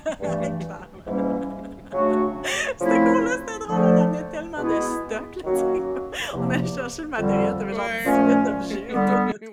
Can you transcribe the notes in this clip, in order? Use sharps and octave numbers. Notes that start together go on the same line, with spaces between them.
G2 E3 A3
G#2 E3 G3 A#3 C#4
C#3 F#3 A3 D4 F#4
C#3 F3 A3 C4 E4
D3 F3 A3
B2 G#3 B3 E4
D#3 F#3 A#3 C#4 F#4
E2 C3 F3 A#3
F2 D3 G3
A#2 F3 A3 C#4
D3 G3 B3